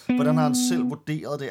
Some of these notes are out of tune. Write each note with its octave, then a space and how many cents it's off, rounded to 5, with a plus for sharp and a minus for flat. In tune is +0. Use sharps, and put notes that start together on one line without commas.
B3 +15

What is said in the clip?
Hvordan har han selv vurderet det?